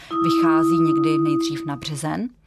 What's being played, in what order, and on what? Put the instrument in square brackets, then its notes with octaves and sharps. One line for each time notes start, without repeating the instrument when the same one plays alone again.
[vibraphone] E4 D#6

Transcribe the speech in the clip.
vychází někdy nejdřív na březen.